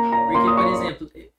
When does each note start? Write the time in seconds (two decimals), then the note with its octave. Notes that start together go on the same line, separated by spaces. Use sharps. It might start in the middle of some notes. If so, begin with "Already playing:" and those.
Already playing: A#3 A#5
0.12 A#5
0.34 A#3 C6
0.47 D#6
0.57 C#6